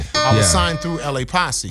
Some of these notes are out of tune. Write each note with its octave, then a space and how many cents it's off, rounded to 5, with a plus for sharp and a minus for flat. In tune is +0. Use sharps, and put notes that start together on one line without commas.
D4 +45 C6 +45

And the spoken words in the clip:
I was Yeah. signed through LA Posse.